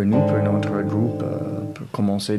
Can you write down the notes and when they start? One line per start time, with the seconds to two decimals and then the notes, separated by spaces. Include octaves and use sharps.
0.12 G#2 D3 D#3 A5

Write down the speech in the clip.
nous, pour notre groupe, euh, pour commencer